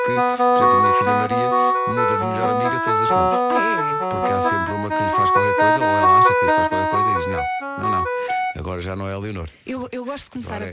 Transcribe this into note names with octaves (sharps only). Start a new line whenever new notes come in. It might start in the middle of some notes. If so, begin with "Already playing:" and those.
Already playing: B4
B3
B3
F#4
B4
B3
B3
F#4
B4
A4
F#3
B3
E4
A4
F#3
B3
E4
A4
F#3
B3
E4
D#4
D#4
F#4
B4
D#4
D#4
F#4
B4
D#4
D#4
F#4
B4
F#5
C#4
F#4
B4
F#5